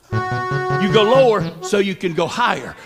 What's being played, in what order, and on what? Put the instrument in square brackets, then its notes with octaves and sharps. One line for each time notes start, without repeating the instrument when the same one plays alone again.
[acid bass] A2 [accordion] F#4
[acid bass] B2
C#3
C#3
D3
D#3
E3
[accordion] F#4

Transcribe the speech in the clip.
you go lower so you can go higher.